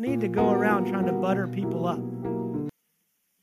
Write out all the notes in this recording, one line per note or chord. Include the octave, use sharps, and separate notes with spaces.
A#2
G3 B3 F#4 A#4
A#2
G3 B3 F#4 A#4
B2
F#3 A#3 E4 G4
B2
F#3 A#3 E4 G4
D3